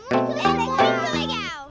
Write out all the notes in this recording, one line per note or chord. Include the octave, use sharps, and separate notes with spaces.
B2 A3 C4
E2 G4
B2 A3 C4 G4
E2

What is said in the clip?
muito, muito é legal.